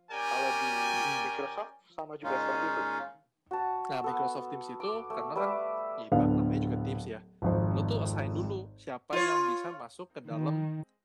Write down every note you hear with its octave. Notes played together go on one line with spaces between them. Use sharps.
C#4 G4 A#4 D5 G5 G#5
A#2 G#3 C#4 D#4 F4
F#4 A5
B3 A4
D6
A3
G3 B4 E5 D6
D1 D3 B3 F5
G#1 F2 C5
F4 C#5
D#3